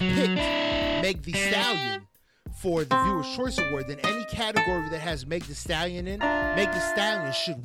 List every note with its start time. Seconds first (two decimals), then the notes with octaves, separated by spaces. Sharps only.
0.01 F#3
0.36 D4 E4
1.34 G3
1.62 G4
2.91 C4
3.58 D5
4.04 D#5
4.56 A4
6.21 D4 F4 E5 A#5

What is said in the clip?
picked Meg Thee Stallion for the Viewers Choice Award, then any category that has Meg Thee Stallion in, Meg Thee Stallion should